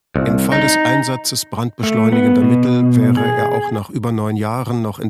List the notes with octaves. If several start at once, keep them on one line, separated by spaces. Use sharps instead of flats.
C2
D#4
A3
B3
B2
G#4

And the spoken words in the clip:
Im Fall des Einsatzes brandbeschleunigender Mittel wäre er auch nach über neun Jahren noch in